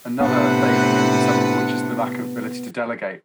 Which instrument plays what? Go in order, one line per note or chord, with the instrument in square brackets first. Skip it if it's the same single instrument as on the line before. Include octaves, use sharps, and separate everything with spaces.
[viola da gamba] A2 C3 [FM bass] B3 [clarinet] D4 [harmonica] B4 F#5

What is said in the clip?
another failing in some people, which is the lack of ability to delegate,